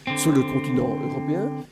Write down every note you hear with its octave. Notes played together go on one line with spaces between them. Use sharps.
D3 C4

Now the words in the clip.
sur le continent européen.